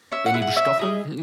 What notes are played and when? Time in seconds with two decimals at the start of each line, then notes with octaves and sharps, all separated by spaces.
0.12 C#4 E5
0.26 F#5
0.34 E4 G#4
0.42 F#5
0.56 C#4 E5
0.79 E4 G#4 D#5